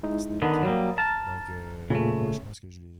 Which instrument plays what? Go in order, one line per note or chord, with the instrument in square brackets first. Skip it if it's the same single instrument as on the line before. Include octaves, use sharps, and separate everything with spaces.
[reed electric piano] G#3 D#4 E4
[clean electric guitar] D3 D#3 B3 [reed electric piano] A#4 A#5 D#6
[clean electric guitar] F#3 G3 A#3
[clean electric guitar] A5 [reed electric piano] A#5 F6 A6
[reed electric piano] A#2 F4 G#4 [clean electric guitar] C#3 A3